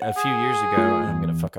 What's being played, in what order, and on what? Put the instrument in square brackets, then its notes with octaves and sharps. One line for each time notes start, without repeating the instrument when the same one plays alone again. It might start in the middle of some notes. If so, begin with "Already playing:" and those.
[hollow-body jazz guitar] F#5
[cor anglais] G#4
[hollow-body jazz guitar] A3 F4
E2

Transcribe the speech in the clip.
a few years ago, and I'm to fuck